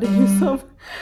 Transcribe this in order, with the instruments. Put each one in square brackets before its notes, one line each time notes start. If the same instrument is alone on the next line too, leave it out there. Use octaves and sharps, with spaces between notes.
[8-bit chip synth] G3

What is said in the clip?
Det är ju som...